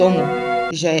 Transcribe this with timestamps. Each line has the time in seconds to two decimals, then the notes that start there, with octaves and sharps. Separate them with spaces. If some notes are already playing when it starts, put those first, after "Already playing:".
Already playing: B3 F#4
0.20 F5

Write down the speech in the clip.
tomu, že